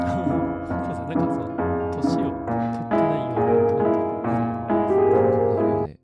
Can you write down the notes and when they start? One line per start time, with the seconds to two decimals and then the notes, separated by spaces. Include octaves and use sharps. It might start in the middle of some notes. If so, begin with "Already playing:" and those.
Already playing: F2
0.26 C#3 E3
0.70 F2
1.15 C#3 E3
1.58 F2 G#4
2.04 C#3 E3
2.47 A#2
2.91 G#3 E4
3.36 A#2 G#4
3.47 A#4
3.58 G#4
3.80 G#3
3.85 E4
4.24 A#2
4.70 G#3 E4
4.90 G4
4.98 G#4
5.05 A#4
5.13 A#2 C5
5.35 A#4
5.57 G#3 E4 G#4